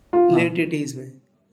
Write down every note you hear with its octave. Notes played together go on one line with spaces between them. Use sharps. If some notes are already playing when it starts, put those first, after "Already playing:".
F4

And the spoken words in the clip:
लेट एटीज में।